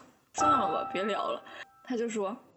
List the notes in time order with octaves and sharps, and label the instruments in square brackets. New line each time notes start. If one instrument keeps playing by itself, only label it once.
[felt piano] G5 E6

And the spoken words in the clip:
算了吧，别聊了。他就说，